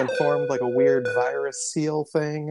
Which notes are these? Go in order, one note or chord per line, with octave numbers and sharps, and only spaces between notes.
C5
B4
B4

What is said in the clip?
and formed like a weird virus seal thing.